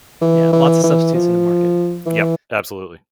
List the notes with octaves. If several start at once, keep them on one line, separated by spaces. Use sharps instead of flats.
E3
E3
E3
F3
E3